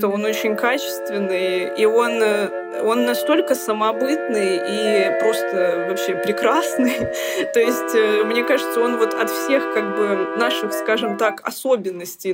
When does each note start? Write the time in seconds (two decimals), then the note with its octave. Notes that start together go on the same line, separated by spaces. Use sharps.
0.07 D5
0.17 F4 A4 C#5 D#5
2.04 D#5
2.27 D5
2.50 C#5
2.73 D5
2.96 D5
3.89 F4 A#4 C#5
4.82 E5
6.60 D5
6.68 D#5
7.61 E4 G4 B4
10.40 D#5
10.70 D#5
11.01 F5
11.22 G5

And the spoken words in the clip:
что он очень качественный, и он э, он настолько самобытный и просто вообще прекрасный. То есть, э, мне кажется, он вот от всех как бы наших, скажем так, особенностей